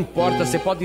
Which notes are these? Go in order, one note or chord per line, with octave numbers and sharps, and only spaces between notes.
B2 G#4 G5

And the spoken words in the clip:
importa, você pode